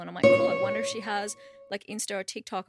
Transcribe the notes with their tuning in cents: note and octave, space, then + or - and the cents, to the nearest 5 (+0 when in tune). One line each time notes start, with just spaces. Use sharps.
C#5 -10